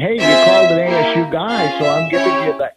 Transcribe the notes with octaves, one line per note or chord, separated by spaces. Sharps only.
C4 F4 G#4 E5
A#3 E4 G4
C#4 F4 G#4 F5
E5
C#4 E4 G4 C#5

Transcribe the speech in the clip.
hey, you called an ASU guy, so I'm giving you the